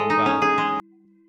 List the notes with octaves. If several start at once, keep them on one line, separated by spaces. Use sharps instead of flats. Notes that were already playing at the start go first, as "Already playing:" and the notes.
Already playing: G#3 A4
D#4
C#4
G#4
G#3